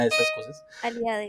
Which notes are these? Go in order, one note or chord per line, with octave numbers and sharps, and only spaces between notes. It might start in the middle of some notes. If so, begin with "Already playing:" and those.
D#5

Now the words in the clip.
de estas cosas, aliade.